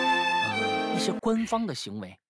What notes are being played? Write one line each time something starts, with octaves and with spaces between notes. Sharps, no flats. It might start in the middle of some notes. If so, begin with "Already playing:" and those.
Already playing: F3 C4 A5
D#3 A3 C4 G5